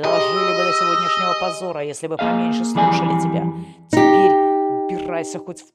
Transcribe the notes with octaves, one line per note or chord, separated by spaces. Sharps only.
G3 G#3 D#4 D#5
E6
E6
A#3 G#4 D#5 F5
F2 E3 G3 G#4 D5 G#5
D#4 G4